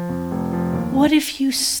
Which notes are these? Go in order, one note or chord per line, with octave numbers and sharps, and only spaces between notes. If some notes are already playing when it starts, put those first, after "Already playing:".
Already playing: F3
F2
F1
F3
D#2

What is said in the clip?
What if you,